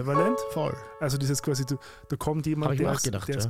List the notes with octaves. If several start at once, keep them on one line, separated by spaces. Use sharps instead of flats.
A4 C#5 C#6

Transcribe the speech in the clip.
Neverland. Voll. Also dieses quasi, da kommt jemand, der, ist, gedacht, der ist ja.